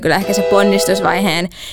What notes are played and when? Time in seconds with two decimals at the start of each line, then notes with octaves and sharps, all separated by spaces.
0.21 G4 G#4 B4 E5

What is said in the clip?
kyllä ehkä se ponnistusvaiheen